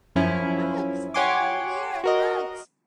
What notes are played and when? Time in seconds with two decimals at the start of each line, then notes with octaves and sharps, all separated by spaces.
0.16 F#2 F3 C#4 E4
1.14 G4 C#5 F#5 G#5 C6 D6
2.04 F#4 A#4 D#5